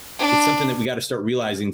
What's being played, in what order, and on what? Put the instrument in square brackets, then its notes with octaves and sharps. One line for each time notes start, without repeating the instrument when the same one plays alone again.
[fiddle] D4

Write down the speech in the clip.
it's something that we got to start realizing.